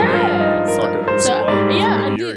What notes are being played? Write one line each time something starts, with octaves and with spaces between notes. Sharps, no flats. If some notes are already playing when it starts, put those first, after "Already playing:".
Already playing: G2 F3 G#3 A#4
F4
F4
D#4
A#4
C5
G#2 G3 D5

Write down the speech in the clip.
would have been fuck it. It was So, a while ago. Yeah, I I maybe a did.